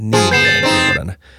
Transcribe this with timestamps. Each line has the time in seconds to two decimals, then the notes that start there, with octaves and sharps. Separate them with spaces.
0.13 F3 G#4
0.31 B3 G6 C7 E7
0.45 A6
0.63 C4 D#4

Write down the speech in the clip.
niin mielenkiintoinen